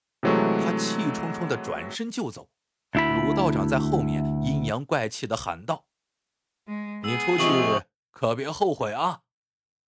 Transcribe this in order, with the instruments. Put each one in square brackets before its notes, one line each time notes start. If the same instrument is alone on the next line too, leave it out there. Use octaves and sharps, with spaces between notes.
[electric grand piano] C3 E3 F#3 G#3 A3
[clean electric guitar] D2 E4 B5
[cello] G#3
[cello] B3 G#4 [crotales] E6
[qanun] C3 F3 G#3 [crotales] C#6 D#6 F#7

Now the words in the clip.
他气冲冲的转身就走，鲁道长在后面阴阳怪气的喊道：“你出去可别后悔啊！”